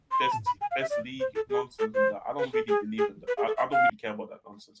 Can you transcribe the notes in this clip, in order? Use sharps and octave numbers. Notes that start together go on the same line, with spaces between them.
C6
B5
A5
B5
G#5
F5
E5
D5
C5
A4
G#4
A4
C5
B4
A4
G#4
G#4
B4
G#4
A4
E5
F5